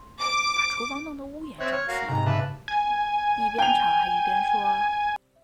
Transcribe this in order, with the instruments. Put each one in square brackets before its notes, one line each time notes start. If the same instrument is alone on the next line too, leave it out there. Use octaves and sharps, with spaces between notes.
[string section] D6
[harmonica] C4 C#5 E5 [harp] F#6
[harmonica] C#5 [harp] F6
[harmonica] F#4 A#4 F5
[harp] G#2 C3 [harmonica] A#5
[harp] C#3 D6 E7 [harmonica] B4 E5 A5
[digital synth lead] G#5
[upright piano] G5 F7